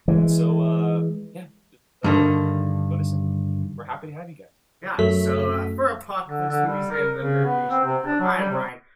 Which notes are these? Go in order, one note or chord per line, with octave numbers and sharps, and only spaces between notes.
E3 G#3
G2 D3 D#3
F#2 A3 B6
D3
D3
G3
A#4
C#3
B3
C4
C3
D4
F#3
G3
C3